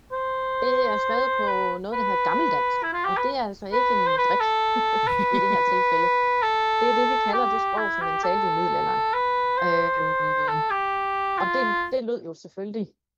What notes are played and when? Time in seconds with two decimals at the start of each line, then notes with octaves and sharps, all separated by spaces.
0.13 C5
1.48 B4
1.93 B4
2.83 E4
2.93 F4
3.05 G4
3.17 B4
3.73 B4
4.07 C5
4.18 B4
4.41 A4
5.07 B4
6.43 A4
7.33 G4
7.78 E4
8.01 G4
8.24 A4
9.14 B4
9.58 C5
10.48 A4
10.71 G4
11.38 F4